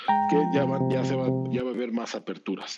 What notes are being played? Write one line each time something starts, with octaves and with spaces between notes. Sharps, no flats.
G#3 G5 A#5
F3
C3
C3
C3
C3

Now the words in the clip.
que ya va, ya se va, ya va a haber más aperturas.